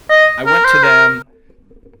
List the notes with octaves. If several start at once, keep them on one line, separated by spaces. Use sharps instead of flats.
D#5
A#4
C5
A#4